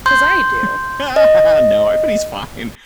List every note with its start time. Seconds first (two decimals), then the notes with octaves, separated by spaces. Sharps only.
0.06 C6 G6
1.16 D#5